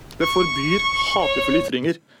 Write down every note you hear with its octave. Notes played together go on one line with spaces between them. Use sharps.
C#6
C#5